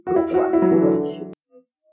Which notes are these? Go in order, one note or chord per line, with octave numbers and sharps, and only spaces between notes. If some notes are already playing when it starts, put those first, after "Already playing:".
F#4
E4
F#4
E4
F#3
E3
D3